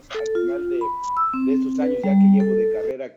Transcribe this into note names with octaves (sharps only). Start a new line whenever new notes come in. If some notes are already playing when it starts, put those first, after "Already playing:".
A4
F4
B5
E6
C4
B4
G3
A4